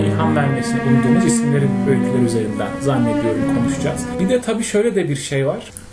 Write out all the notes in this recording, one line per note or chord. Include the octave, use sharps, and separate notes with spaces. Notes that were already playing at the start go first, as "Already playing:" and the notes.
Already playing: G#2 D#3 G3
A#3
A#2 G3 B3
C#4
D4
D#2 C#3 F3 C#4
B3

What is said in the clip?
ilham vermesini umduğumuz isimlerin öyküleri üzerinden zannediyorum konuşacağız. Bir de tabii şöyle de bir şey var.